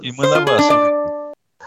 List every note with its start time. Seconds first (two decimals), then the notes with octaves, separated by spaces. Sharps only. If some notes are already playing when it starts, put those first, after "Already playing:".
0.23 C5
0.35 F4
0.47 G#4
0.58 D4
0.70 D5